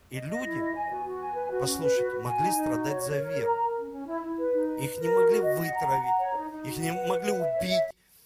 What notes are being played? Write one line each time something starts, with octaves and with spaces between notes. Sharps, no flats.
D#5
D#5
E4
D#5
G#5
F#4
F#4
G#5
B4
F#4
C#4
B4
F#4
F#4
G#5
D#4
D#4
F#4
C#5
C#5
A#4
A#4
A#5
A#4
C#4
C#4
E4
E4
B4
D#4
B4
B4
A#4
F#4
F#4
D#5
F#5
A#5
F#5
A#5
C#5
D#4
D#4
F#4
F#5
B4
F#5
B4
E5
C#5
E5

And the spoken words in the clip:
И люди, послушайте, могли страдать за веру. Их не могли вытравить, их не могли убить,